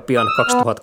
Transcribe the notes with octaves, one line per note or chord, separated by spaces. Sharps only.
D#6
E6
F6
B3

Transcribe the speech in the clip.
pian 2000